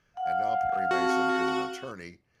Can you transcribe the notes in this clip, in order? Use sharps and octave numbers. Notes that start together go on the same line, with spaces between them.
F5 F#5
C4 F#4 A5